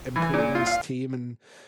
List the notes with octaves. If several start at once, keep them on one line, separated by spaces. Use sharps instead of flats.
E3
A#2
F4
F5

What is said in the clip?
Empörungsthemen,